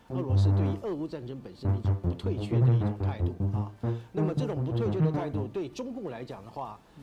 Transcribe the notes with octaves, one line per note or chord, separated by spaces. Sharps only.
C3
G2
G2
G2
F2
G2
G#2
A#2
C3
A#2
G#2
G2
F2
G2
G#2
A#2
D#3
D3
C3
A#2
G#2
D#3
D3
G#2